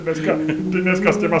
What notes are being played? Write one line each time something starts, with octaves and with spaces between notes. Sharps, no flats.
D#3
F#3
G#3